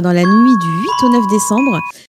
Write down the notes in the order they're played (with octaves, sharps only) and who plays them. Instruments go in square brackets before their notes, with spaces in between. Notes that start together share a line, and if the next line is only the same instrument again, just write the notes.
[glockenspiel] C#6 G#6
B5 C6
D#7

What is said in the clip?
dans la nuit du 8 au 9 décembre.